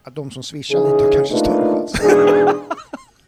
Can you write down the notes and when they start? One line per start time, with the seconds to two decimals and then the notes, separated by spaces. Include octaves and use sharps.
0.70 C#3 E3 D#4 G#4
1.30 A3 A#3 D4 D#4 F4 B4
2.00 G#2 B2 E3 D4 G#4